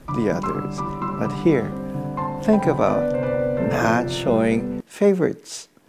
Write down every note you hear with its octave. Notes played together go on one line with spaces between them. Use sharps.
D3 B5 D6
G3
C6 E6
D3
G3 B5 D6
G3 C6 E6
D3 B5 D6
G3
C4
D3
C4 A5 C6
C4
G5 B5
D3
B3 B4 D5
C3 C5
B4 D5
B3
C3 A4 C5
F3
C3
G3
B3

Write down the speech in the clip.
the others. But here, think about not showing favorites